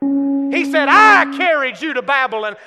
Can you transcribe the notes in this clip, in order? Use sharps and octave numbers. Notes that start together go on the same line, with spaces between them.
C#4